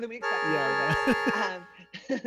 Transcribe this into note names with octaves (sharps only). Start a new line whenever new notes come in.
G#4 A#4 C#5 A5 F6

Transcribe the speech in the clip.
than we expected, yeah but we're I good.